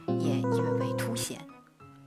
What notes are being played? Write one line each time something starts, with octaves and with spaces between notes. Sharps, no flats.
A#2 G3 C4 F4
B4
A#4
B4
C5